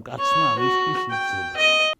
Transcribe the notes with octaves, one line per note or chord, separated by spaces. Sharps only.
C#5
F#4
G5
D#5